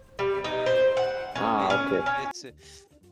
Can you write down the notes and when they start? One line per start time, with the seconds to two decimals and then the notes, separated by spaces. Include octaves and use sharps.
0.19 G3
0.44 D#4
0.66 C5
0.97 F#5
1.35 C#4
1.70 C#4
2.06 C#4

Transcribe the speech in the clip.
Le... Ah, le- ok. pezze.